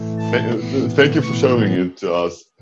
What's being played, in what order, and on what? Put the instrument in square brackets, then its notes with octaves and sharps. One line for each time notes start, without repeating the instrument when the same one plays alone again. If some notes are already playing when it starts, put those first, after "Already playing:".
Already playing: [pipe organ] A2 E3 A3
A5
A2 E3 B3
A2 E3 B3 C#6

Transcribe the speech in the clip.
Thank you for showing it to us.